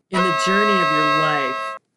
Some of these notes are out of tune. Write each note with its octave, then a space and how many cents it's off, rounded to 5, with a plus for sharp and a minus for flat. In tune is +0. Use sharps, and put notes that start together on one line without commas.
C#5 -45 E5 -25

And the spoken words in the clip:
In the journey of your life,